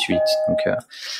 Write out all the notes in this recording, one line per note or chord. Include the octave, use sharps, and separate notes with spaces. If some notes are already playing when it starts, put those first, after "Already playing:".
Already playing: G5 G#5
D#5